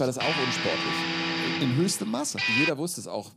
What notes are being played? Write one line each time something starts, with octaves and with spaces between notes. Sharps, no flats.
F2 E3
G4 B4